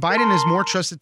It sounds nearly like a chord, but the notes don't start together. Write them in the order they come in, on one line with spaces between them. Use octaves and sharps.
A#4 A5 C6 A#5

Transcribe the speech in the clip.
Biden is more trusted